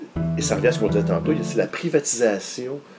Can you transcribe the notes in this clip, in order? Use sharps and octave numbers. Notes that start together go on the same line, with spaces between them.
E2 E3
D3
D3
E3
A3
E2 E3 G3
D3 F3 A3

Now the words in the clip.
et ça revient à ce qu'on disait tantôt, c'est la privatisation